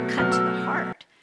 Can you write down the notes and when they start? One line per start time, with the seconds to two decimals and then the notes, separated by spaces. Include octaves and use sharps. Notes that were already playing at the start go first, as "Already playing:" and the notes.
Already playing: B2 F#3 A3 F#6
0.18 B2 F#3 A3 F6
0.32 E6